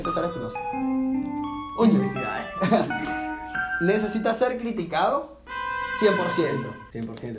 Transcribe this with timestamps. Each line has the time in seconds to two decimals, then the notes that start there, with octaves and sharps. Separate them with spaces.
0.05 D#6
0.20 B4
0.55 G#5
0.73 C4
1.14 D4
1.44 C#6
1.82 G3
1.99 G4
2.16 E5
2.37 D5
2.90 D#4 F#5
3.55 F6 G6
5.47 B4 C5